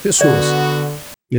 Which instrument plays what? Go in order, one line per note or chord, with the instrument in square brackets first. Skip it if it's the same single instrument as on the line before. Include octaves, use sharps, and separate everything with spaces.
[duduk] D3 [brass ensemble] B3 F#4 [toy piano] D5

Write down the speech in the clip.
pessoas. E